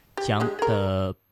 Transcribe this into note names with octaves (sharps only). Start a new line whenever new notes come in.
G4
G#3 G4 G#4
G#4 A#4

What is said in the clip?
奖的。